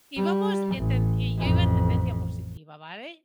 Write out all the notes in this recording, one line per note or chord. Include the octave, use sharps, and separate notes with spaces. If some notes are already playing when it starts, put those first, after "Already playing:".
G3
A1
A1 F2